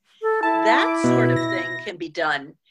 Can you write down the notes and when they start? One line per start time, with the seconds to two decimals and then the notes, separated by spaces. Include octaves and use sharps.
0.22 A4
0.43 E4 A5
0.79 D6
1.04 B2
1.36 A#6